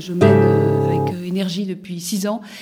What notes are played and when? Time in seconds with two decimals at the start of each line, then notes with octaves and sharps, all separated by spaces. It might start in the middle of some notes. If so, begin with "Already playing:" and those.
0.21 G#2 C#3 G4 A4 E5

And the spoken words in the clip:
je mène avec énergie depuis six ans,